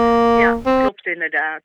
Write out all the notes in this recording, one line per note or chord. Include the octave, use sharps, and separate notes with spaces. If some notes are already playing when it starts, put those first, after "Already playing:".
Already playing: A#3
C4